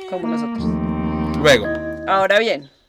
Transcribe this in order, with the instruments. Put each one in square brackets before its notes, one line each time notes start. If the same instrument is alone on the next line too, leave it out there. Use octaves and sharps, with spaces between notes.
[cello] A#3
[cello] D#2 C4 [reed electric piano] F3 A3
[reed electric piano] E4 D#5 G#6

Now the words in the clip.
como nosotros. Luego, Ahora bien,